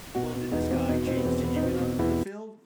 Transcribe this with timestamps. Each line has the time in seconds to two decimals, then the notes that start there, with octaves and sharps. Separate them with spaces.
0.15 B2 F#4
0.34 B2
0.51 E2 D#4
0.70 E2 C4
0.88 B2 D#4
1.07 B2 C4
1.17 B3
1.25 E2 C4
1.44 E2 B3
1.56 D#4
1.62 B2 C4
1.80 B2
1.99 E2 E4